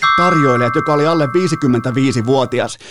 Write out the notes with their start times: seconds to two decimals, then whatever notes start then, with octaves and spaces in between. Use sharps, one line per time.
0.02 C#6 D6 E6 G6 C7